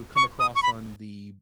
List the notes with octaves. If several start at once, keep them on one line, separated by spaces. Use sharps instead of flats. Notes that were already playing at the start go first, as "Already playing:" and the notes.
C#6
D#6
C#6
B5